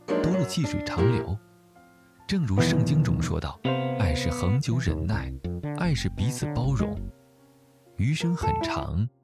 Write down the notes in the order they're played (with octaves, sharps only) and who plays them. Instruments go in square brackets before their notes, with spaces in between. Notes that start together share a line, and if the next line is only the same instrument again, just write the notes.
[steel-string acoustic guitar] F3 F#3 G#3 A#3 D4 D#4
F#2 F#3
D4
A#2 A#3 E4 G4 A#4
[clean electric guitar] B1 E2 D#3 [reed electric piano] E3 B3
[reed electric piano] C3 C5 [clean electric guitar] B3 F5
[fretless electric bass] E3
D#2
C2
F2
D3
F1
B2
D3
G#1
G#3
F#1
[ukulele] A#4
A4
E4